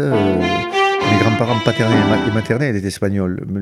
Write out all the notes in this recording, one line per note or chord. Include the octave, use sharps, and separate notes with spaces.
D3 A3 B3 E4
F4
G4
A1 G2 D3 F4
E4
E2 C3 G3 D4 G4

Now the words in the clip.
mes grands-parents paternels et maternels étaient espagnols.